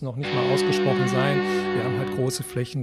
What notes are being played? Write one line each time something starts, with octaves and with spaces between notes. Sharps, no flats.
G2 F#4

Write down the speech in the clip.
noch nicht mal ausgesprochen sein. Wir haben halt große Flächen,